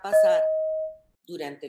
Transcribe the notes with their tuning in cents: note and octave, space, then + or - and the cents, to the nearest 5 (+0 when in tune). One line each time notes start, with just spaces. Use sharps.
D#5 +20